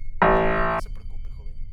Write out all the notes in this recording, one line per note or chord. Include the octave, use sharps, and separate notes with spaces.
A1